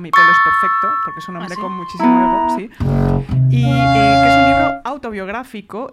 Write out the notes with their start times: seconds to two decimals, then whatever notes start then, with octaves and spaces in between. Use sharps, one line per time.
0.13 C#6 E6 A6
1.56 C6
1.99 B3 E4 A#5
2.80 F#1 C#3
3.29 D#2 C3
3.65 C#4 F5